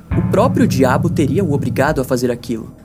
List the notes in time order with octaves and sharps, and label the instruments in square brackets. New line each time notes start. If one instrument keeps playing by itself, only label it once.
[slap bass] A1 F#2 B2 D3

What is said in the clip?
o próprio diabo teria o obrigado a fazer aquilo.